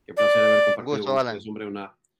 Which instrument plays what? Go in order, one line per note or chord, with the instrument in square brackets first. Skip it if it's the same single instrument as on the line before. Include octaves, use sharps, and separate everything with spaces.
[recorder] D5